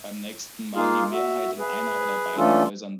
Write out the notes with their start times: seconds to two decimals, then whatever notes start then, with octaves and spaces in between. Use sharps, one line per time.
0.75 A#3 D#4 F4 G#4 F5
1.12 F#4 E5
1.58 G#4 B4
2.37 E3 A3 C#4 D4 F4 A4